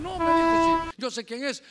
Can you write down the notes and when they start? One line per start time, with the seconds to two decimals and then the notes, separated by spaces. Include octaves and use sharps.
0.20 E4